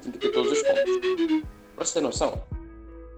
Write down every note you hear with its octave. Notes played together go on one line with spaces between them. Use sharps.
G#4
A4
G#4
A4
C#5
C#5
F#4
F#4
E4
D#4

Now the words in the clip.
tem que ter todos os pontos. Pra você ter noção,